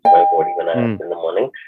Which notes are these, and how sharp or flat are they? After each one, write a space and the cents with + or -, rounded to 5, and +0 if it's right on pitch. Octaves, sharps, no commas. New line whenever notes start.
D#5 -20 G5 +30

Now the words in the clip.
for my body when I have Mm. in the morning.